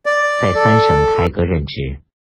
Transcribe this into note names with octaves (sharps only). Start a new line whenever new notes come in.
D5
A4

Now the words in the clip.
在三省台阁任职，